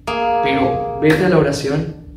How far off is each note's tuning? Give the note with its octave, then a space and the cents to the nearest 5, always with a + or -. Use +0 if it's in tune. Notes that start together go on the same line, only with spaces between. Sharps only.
A#3 +5 G#4 +0